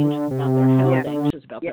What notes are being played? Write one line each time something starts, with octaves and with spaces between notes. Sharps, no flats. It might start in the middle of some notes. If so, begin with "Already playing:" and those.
Already playing: D3
C3
D3